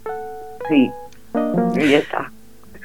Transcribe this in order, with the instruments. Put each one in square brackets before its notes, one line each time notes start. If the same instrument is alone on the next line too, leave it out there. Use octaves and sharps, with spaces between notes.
[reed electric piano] A4 F#5
B4 G#5
A#3 D4 D#5
F3 F#3 A#3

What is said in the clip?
Sí, y ya está.